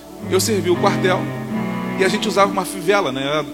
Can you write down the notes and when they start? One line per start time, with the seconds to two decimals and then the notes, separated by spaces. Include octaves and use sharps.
0.20 G#2 F#3
0.72 C3 A3 D#4
1.50 B2 E3 F#3 A3 B3